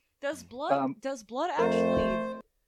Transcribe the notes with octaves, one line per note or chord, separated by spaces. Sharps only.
F2 A3 A#4 C5